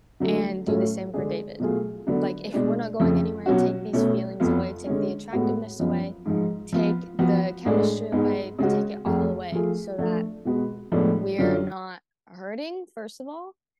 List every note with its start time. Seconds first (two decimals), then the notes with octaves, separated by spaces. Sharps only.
0.20 D3 F#3 A3
0.67 A2 F#3 A3 C#4 F4
1.14 D3 G#3 D4 G#4
1.60 B2 F#3 A3 F4 G#4
2.07 D3 F#3 B3 D4
2.54 B2 G#3 D4
3.00 F2 C#3 F3
3.46 B2 F#3 C#4 F#4
3.93 B2 A3 C#4
4.40 F2 F3 B3 F4
4.87 D3 G#3 C#4
5.33 A2 G#3 B3 F#4
5.79 F#2 F3 B3 F4
6.26 G#2 F3 G#3
6.73 F3 B3 F4
7.19 F3 B3 F#4
7.65 A2 G#3 D4 G#4
8.12 G#2 G#3 B3
8.59 C#3 G#3 C#4 F#4
9.06 F2 F3 A3 F4 G#4
9.52 F3 A3 F4 G#4
9.98 F3 A3 D4
10.45 B2 G#3 B3 F#4
10.92 A2 F3 G#3 B3 D4
11.38 F#2 D3 F#3 C#4 F4